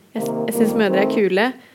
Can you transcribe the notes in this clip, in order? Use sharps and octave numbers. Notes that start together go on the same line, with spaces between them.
C3 D#3 A#3
F2 D#3 G3 A#3
D#3 A3 C4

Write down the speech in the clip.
Jeg, jeg syns mødre er kule.